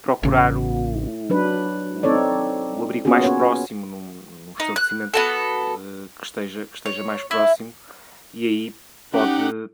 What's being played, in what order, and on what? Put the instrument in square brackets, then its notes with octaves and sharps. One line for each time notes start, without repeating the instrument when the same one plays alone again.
[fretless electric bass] A1 C#3
[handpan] F#3 D4 B4
C4 D#4 A4 C#5 D5
A#3 B3 C#4 F4 F#4 G#4
C#4 C#5
[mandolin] D#4
F#6
B3 F#4 A4
C#5
E4
[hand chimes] C#4 [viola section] D#4 F#5 [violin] G4